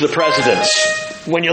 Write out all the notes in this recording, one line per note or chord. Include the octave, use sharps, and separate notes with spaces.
C6
C5
G#5
G#5
D#5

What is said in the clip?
the presidents when you